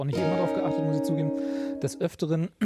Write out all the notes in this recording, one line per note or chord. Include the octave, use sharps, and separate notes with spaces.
C#4 D#4 A#4